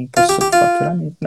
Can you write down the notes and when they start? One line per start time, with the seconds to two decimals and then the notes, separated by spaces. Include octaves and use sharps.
0.17 F4
0.29 G4
0.41 G4
0.53 F4